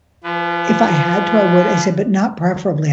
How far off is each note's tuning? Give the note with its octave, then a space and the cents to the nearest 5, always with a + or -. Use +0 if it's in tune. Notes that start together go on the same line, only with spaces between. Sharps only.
F3 -30 B4 +15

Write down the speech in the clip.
if I had to, I would. I said, but not preferably.